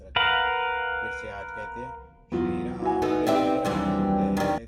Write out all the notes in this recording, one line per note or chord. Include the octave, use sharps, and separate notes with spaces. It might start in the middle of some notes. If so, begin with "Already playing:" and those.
A#4 B4 F5 F#5
E2 F#3 B3 F4
E4 F#4 G#5
E2 B3 D#4 A4
C4 G4 B4 D5 E5
D#2 E3 F#3 G3 C4 D4
D#3 G3